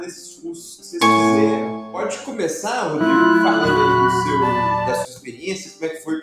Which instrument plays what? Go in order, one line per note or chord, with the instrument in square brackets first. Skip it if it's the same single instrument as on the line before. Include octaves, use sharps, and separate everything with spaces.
[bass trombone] A2 [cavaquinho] G#5 C#6
[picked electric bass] F#3 A3 [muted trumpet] E4 [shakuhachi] F4 [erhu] F#6
[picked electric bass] E2 A#2 F#3 [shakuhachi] F#4 [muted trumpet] B5
[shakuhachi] D5 [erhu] A5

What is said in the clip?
nesses cursos que vocês fizeram. Pode começar, Rodrigo, falando aí do seu, da sua experiência, como é que foi o